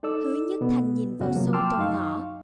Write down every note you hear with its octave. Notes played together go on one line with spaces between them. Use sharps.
D#4 A4 D5 E6
B2 B3
F#2 A2 C#3 B3 C#4 F#4
C3 F3 F#3 A#3
G5 A5 C6 D6 E6 F6
F#2 D#4 F5 C#6